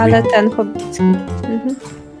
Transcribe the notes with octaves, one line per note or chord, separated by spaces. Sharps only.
A#2
B4
D4
F4
F#3
C#4
F2
C#4